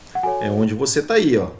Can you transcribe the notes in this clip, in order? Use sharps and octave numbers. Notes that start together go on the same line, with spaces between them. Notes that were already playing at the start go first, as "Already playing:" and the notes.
F#5
F#4 A4 C#5 G#5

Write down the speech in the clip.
É onde você tá aí, ó.